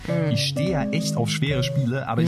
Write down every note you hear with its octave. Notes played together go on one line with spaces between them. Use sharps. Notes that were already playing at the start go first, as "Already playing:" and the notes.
C#3 D5
C#3
C4 D5
G#3
D#3
D#3
C3 C#5